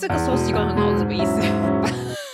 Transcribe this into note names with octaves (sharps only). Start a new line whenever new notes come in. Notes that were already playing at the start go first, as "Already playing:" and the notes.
E2
B2 G#3
E2
B2 G#3
G#2
F#3 C#4 E4
G#2
F#3 C#4 E4
B2